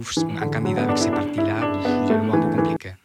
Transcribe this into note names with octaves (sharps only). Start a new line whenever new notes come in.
E3
D3
F#3
B3
D4
E4
D4
E4
D4
B3
A3
E3
E3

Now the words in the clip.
un candidat avec ces partis-là, je le vois un peu compliqué.